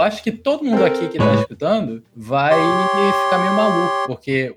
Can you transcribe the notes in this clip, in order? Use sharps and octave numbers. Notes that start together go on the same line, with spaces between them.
C4 A4 A#4
A2 G#3 B4 C#5
G4 C#5 C6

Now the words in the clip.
acho que todo mundo aqui que está escutando vai ficar meio maluco, porque